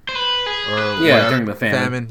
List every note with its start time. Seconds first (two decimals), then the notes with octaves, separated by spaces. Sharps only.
0.09 C5
0.15 B4
0.46 G#4
0.77 B4
1.08 A4
1.17 B4
1.23 A4